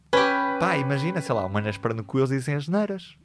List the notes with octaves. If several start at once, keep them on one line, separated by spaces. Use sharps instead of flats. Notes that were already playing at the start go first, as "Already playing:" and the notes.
C#4 G4 B4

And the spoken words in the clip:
pá, imagina, sei lá, o Manas para no cu eles dizem as neiras.